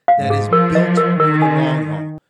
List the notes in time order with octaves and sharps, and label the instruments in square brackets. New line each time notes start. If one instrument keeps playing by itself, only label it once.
[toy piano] F5
[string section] G#2
[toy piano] G#4
[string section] F3 [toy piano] A#4
[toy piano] D#5
A#4
[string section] D#3 [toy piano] A#4
[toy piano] G#5